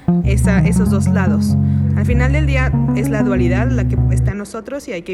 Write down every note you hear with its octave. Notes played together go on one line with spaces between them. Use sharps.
F3
C#2 B2
F#3
D#3
F3
F#3
F#2 C#3 G#3
F#3
G#3
F#2 C#3
C#2 C#3
C#2 C#3 A#3
B3
C#4
B3
C#2 B2
C#2 B2